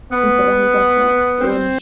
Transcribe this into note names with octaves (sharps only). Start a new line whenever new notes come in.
B3
C4